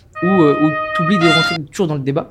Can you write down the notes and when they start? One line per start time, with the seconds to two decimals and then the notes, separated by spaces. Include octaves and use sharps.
0.16 D#5
1.22 F5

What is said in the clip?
où, euh, où t'oublies de rentrer toujours dans le débat.